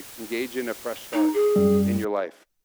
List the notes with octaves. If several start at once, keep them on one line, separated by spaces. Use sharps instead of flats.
D#4
G#4
F#2 G3